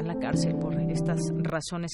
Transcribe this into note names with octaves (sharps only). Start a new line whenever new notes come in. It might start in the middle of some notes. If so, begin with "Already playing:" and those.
Already playing: A3
C4
D3 E3
D3
G3
G3
D#4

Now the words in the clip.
en la cárcel por estas razones